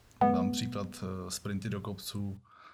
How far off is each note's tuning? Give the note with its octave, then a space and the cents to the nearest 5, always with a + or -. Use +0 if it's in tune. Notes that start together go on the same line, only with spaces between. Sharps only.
G#3 +35 B3 -10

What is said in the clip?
dám příklad sprinty do kopců,